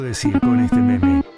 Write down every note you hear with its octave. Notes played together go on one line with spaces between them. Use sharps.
D4
C#4
B3
B3
C#4